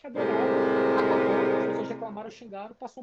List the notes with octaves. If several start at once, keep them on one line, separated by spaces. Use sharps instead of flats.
A2 C3 G3 G#3 A#4 C5